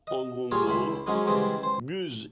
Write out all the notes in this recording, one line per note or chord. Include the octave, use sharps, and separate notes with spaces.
D#5
G3 F4 G#4 C#5 A#5
C#2 E4 B5 C6
F3 F#3 G#3 C#4 D#4
C#3 E3 G3 G#3 C4
C5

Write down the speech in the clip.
olgunluğu, güz